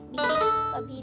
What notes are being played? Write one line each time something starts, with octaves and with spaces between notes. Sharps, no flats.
D4
B4
D#4
D#5
A4